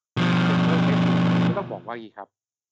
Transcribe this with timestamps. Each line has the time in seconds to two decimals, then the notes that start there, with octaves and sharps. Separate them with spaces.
0.17 B2 F3